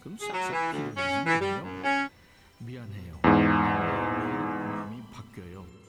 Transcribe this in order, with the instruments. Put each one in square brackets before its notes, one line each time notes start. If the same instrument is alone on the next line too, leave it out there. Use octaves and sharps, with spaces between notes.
[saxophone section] G#4
F#3
E3
D2
C#4
E3
G3
F#2
C#4
[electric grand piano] E2 G#2